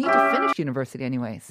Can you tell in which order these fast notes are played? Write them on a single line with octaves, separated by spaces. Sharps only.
C#4 E5 G4